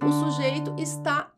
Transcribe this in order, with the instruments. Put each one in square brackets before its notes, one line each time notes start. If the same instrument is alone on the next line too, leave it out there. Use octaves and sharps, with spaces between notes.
[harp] D3 D4